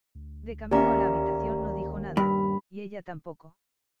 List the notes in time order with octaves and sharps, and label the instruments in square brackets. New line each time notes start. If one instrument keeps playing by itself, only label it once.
[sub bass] D2
[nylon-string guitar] D#2 C#4 E5 [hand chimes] G4 D5 A#5
[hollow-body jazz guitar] G2 [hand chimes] B5